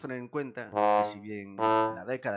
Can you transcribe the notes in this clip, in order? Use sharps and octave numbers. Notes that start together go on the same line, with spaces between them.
G#2
A2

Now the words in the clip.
tener en cuenta que si bien en la década